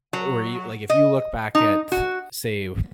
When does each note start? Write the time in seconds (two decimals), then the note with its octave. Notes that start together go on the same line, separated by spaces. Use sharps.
0.13 F#3
0.90 D#5
1.55 D#4
1.92 F#4